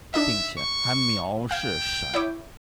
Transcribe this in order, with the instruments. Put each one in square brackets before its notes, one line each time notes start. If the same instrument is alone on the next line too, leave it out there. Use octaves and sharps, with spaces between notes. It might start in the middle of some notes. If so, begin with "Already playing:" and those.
[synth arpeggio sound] D4 D#4 D#5 [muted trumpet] E5
[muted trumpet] C#6
[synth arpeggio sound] F5 G#6 [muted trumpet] G5
[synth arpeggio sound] E4 C#5 D6